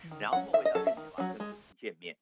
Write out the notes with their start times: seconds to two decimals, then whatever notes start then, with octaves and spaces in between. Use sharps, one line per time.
0.11 D#3
0.32 F#3 F#5
0.36 C#4
0.53 D#3 E5
0.65 D#5
0.75 F#3 C#4 A4
0.87 E5
0.97 D#3
1.18 F#3 C#4
1.40 G#3